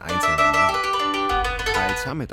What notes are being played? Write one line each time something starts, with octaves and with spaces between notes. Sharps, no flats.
D4 D5
D4 E5
D4 E5
D4 E5
G4
B4
G4
B4
D4
G4
B3
B3
B3
A4
B3 B4
B3